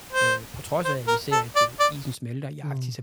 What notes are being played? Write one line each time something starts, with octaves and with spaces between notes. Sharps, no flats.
C5
C5
A#4
A4
D5
D5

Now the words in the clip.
uh, på trods af, at vi ser, at uh, isen smelter i Arktis mm.